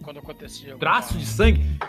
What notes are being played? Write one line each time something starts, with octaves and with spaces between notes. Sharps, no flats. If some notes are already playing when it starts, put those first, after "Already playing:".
A2
D2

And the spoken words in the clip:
Quando acontecia. Traço de sangue?